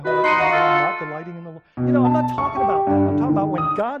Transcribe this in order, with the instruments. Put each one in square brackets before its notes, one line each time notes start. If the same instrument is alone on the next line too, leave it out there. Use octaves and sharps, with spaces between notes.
[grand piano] F#4 D#5 [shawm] B4
[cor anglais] D#4 [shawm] C6 [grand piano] F#6 C#7 D#7
[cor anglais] F#4 [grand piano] D#5 F5 [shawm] F#5
[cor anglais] F4 [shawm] A4
[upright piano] B2
A5
C#6
G4
G2
D3
D#3
D#6